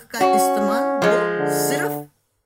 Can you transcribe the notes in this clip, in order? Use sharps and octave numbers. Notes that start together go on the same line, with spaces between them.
C#4 F#4
F3 G#3
D3